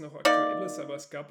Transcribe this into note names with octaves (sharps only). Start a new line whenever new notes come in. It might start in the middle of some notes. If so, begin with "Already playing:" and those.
A#3 D#4 D5